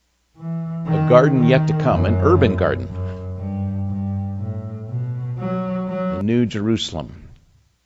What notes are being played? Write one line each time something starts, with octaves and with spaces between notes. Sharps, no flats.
E3
D#3
D#3
F#2
F#2
G2
G2
A2
B2
F#3
F#3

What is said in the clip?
A garden yet to come, an urban garden. The New Jerusalem,